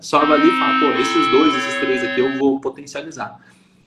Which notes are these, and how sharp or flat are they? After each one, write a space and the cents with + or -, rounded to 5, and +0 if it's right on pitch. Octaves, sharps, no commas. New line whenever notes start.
C4 +0 D#4 +20
E4 +35 A4 -10 C#6 +0
C4 -20 C#5 +0